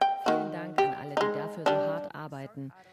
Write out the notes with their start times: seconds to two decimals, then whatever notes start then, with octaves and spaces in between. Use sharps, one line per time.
0.01 G5
0.26 D#3 F#4
0.78 G4
1.17 G#3 D#4
1.66 G3 D4